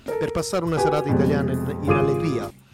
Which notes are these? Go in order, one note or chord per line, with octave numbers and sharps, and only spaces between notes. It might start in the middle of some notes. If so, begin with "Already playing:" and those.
A4 A#4
F#4 G4 B4 G#5
F2 B2 G3 G#3
G#1 F4 G#4 D6 D#7